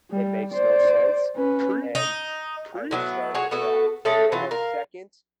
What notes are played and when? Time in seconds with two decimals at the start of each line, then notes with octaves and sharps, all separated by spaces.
0.11 G3
0.53 C5 D5
1.37 C#4 B4
1.95 D#4
2.91 A2 F#3 B3
3.35 F#4 G#4 C#5
3.51 A3 B3 F#4 A4
4.05 G#3 A3 C#4 A4
4.32 E3 F#3 F4
4.51 A#4 F5